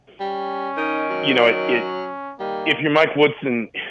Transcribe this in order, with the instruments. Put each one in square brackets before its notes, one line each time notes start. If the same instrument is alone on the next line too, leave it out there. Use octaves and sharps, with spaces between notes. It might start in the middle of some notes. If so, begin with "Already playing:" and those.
[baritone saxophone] G3 [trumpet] C#4
[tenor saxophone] D#3 [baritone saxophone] D#4
[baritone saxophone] F#3
[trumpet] C#4
[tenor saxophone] D#3 [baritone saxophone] G3 [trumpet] A#3